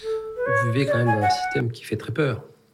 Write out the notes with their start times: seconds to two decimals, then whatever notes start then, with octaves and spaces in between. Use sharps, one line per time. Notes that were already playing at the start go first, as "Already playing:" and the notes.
0.02 A4
0.36 B4
0.46 C#5
0.87 D5
0.92 C#5
1.07 G#5
1.22 F#5
1.38 F#5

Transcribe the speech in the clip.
vous vivez quand même dans un système qui fait très peur,